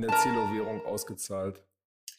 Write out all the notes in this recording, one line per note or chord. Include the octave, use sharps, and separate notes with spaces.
A#4 A5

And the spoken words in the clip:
der Celo-Währung ausgezahlt?